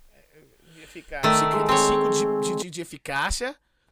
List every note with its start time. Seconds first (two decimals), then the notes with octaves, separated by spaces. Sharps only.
1.23 D#3 A3 D5
1.53 G#3
1.69 C4 C#5